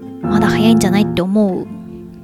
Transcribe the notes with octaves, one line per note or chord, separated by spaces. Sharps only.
E2 A#2 E6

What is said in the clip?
まだ早いんじゃないって思う